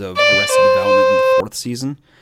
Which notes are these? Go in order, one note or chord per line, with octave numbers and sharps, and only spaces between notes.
D5
C5
C5